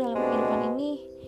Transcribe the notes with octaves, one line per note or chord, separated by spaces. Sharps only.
B2 G#3 A3 C4 D4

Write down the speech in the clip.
dalam kehidupan ini